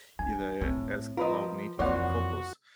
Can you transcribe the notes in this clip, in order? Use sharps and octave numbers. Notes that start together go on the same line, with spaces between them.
D4 G#5
A2 C4
F3 F4 A#4 B4 D#5
F2 E3 F3 A#3 F#4 C#5 D5 F#5